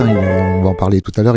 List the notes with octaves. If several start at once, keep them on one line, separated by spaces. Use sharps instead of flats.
G#4
E5
C5
C#5
A4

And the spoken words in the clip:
hein, il- on va en parler tout à l'heure.